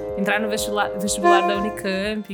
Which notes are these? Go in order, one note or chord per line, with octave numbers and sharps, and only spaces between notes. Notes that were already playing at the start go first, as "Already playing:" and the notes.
Already playing: G#2
F4